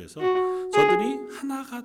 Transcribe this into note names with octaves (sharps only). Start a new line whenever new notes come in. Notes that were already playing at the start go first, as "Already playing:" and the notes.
F#4
G#4